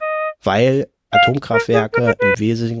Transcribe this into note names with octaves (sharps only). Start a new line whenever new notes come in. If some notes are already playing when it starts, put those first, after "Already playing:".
Already playing: D#5
F5
A#4
G#4
A#4
A#4
B4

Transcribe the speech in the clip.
weil Atomkraftwerke im Wes